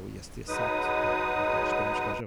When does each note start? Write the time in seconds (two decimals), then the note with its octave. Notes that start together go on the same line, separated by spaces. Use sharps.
0.48 F#3 G#3 D#4 B4 D#6